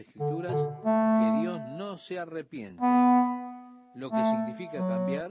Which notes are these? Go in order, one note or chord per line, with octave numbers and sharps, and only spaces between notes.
D3
B2
D3
A3
B3
A3
F#3